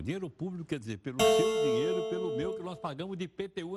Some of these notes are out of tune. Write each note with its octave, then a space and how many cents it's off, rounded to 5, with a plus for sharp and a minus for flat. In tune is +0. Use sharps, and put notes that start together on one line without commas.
A3 +0 F5 +0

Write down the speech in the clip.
Dinheiro público quer dizer pelo seu dinheiro e pelo meu que nós pagamos de IPTU